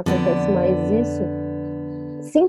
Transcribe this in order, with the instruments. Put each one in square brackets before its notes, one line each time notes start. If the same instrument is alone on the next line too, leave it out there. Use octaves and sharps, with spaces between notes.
[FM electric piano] F2 [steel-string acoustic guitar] D3 B3 D5